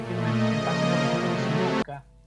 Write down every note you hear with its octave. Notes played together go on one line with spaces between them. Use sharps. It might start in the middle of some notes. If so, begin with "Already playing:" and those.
Already playing: A#2 A3
D#5
C#3 F3 A#3
C3 F#3 A3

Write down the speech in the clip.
ejemplo, me, me pasa con los nuevos IMOCA.